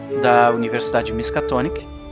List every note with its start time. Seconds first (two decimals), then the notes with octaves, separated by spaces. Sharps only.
0.10 G#4
0.47 A4
0.56 A#4
0.64 A4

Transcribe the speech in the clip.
da Universidade Miskatonic